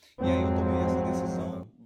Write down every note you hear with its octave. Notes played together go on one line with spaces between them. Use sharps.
G#1 F2 F3 F#3 G#3 C4